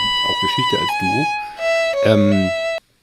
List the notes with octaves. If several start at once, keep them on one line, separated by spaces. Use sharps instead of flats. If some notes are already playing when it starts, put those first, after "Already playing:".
Already playing: B5
G#5
E5
C#5
E5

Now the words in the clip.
auch Geschichte als Duo. Ähm,